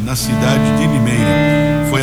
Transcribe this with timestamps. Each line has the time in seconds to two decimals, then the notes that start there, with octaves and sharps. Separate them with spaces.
0.20 D3 A3
1.14 D#3 D4